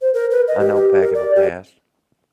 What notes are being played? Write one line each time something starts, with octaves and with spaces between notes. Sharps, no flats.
C5
A#4
B4
D#5
G4
G4
A#4
D5
G4